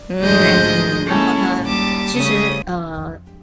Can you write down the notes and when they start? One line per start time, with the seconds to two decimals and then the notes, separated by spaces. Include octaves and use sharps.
0.19 D2 G#2 F3 G#3 D#5 G6
1.07 G#3 A#3 C#4 E4 A4
1.63 D#2 G3 A5 D6
2.15 C#3 G3 A3 C#4 D#6